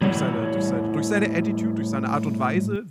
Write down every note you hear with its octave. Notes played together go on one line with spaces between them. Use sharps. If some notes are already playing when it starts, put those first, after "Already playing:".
A2 G3 E4 C#5 F5 F#5